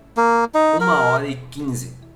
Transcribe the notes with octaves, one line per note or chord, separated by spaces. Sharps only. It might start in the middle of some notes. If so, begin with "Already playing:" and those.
A#3
D#4
A#4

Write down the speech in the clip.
uma hora e quinze